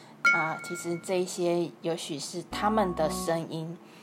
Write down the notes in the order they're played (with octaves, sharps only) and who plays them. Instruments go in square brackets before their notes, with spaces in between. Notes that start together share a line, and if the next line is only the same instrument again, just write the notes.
[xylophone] F6 C#7
[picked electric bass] B1 B3 D4 [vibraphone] F#5 C#6
[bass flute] F#3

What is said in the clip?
啊。其实这些也许是他们的声音，